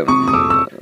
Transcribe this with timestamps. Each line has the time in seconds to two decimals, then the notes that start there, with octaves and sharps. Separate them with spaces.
0.08 C3 C#6 D#6
0.28 D#6
0.33 F2 D6 E6
0.50 E6